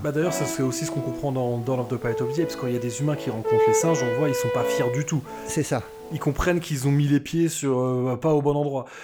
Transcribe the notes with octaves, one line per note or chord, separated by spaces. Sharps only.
B2 F#3 C#4 E4
E4
B2 B3
F#4
A2 E3 A3
A4
A2 E3 C#4 B4
B4
A2 E3 A3 C#4
A4
C#3 E3 B3 B4
C#3 A3 C#4
A2 A3 C#4 A4
A4
F#2 E3 B3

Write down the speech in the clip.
Bah d'ailleurs, c'est aussi ce qu'on comprend dans Dawn of the Planet of the Apes. Quand il y a des humains qui rencontrent les singes, on voit ils sont pas fiers du tout. C'est ça. ils comprennent qu'ils ont mis les pieds sur pas au bon endroit.